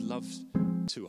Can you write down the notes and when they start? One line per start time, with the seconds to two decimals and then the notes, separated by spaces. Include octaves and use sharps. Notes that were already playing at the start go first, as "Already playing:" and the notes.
Already playing: F3 G#3 C4
0.54 F3 G#3 C4